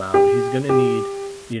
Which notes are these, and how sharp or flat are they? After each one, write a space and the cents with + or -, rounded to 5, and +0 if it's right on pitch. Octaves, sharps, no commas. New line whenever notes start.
G4 +25
G4 +15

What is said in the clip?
out he's going to need you